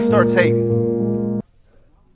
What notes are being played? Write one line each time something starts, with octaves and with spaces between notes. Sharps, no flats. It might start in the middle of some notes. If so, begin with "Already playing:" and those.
Already playing: G#3 A#3
A#2
A#2
A#2
G#3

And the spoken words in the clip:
starts hating?